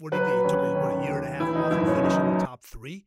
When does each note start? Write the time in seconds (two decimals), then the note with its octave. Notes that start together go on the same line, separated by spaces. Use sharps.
0.12 F#3 B4
0.44 D#2 C#4
0.75 D#3 C#4
1.07 D#2
1.40 E3 E4
1.55 D#4
1.71 F#1 E4
1.87 C#4
2.04 F#2 D#4